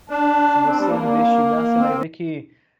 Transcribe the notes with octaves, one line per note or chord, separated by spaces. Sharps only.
D4
C4
G3
A#3
C4